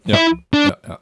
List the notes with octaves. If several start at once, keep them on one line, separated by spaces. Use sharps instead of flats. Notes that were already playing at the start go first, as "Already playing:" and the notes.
E4
D4